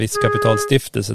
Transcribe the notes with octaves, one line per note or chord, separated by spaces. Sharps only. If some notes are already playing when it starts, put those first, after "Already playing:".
G#4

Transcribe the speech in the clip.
riskkapitalstiftelse